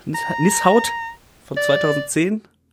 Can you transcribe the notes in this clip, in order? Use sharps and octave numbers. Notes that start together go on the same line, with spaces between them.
A#5
D5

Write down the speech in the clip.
Nis- Nishaut von 2010?